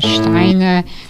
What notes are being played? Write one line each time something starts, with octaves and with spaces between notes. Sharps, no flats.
A2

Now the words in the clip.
Steine